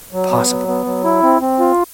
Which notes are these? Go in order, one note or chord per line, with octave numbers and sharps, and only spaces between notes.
F#3
B3
F#3
B3
F#3
E4
C4
C4
F4